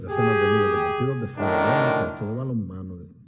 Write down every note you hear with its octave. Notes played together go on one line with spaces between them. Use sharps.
G4 G#4
F#2 A2 D#3 D4 A#4